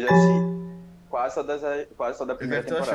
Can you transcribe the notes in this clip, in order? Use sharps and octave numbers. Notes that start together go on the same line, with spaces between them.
F3 G4 C#5 G#5 B5 A6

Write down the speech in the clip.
já assisti quase toda, quase toda a primeira temporada,